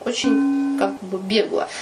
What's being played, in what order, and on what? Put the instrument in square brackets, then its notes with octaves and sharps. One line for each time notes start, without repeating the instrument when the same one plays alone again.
[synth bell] C#4